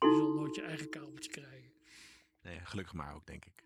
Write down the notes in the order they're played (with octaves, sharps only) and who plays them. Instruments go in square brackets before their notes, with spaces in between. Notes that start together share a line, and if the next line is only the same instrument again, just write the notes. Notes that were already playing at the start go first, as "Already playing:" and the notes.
[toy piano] D#4 E4 F#4 A4 C6